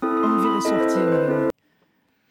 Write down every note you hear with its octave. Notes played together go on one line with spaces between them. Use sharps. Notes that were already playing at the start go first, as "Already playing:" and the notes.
C4 E4 A4 D#6
D#6
C6
B5
C4 E4 A4 D#5
C5
B4
B4
C5
C4 E4 A4 C5